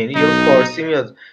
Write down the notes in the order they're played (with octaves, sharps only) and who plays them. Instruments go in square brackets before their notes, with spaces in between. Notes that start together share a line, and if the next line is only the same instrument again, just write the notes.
[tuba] B1 [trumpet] D#4